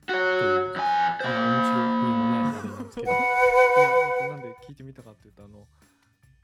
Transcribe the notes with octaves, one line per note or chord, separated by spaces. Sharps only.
F#4 C#5
F2 G#5
A#3 C5
B4 F#5